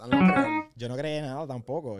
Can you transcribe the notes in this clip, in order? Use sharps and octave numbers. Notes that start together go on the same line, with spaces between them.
C#4
F#3
F#4
C#4
D#4